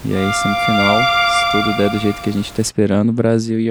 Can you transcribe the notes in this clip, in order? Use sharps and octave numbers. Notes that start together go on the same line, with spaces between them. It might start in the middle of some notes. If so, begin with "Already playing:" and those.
F5 D6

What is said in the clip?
E aí, semifinal, se tudo der do jeito que a gente tá esperando, Brasil e